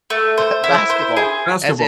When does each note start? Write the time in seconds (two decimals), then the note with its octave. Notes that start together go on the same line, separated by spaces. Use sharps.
0.10 A3
0.38 C5
0.64 E4
0.90 C5
1.17 G#4